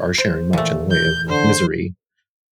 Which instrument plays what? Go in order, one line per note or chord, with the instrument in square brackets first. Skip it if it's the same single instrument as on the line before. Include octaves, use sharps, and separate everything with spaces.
[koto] C5
[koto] A#2 A3 [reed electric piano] E3
[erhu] G6
[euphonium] D3 [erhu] C5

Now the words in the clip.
are sharing much in the way of, of misery,